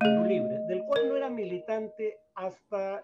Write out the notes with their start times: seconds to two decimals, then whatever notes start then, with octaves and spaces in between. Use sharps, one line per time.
0.01 A3 G#4 D#5
0.96 A#4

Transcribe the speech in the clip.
Perú Libre, del cual no era militante hasta